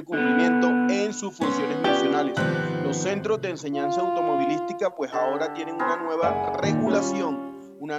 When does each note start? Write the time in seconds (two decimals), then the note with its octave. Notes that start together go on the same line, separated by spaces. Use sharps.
0.13 D3 B3
1.41 G3 B3 C#4 C#5 C6
1.84 C#4 F4 G4 D5
2.37 G#2 C3 D#3 F3 B3 C4 F#6
3.75 F4
5.12 D3 G4 A4
5.79 B3 C4 G#4 A#4
6.23 F#1 D5 E5 F#5 G#5
6.62 A#2 D#3
6.87 G3 C#4 F4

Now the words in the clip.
y cumplimiento en sus funciones misionales. Los centros de enseñanza automovilística pues ahora tienen una nueva regulación, una